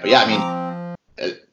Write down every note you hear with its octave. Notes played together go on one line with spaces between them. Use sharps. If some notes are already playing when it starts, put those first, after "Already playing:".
Already playing: C4
C6 D#6
F3
A#5 D6